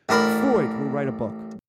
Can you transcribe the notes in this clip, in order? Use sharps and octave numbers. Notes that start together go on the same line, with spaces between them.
A1 D4 A#4 B5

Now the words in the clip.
Freud will write a book,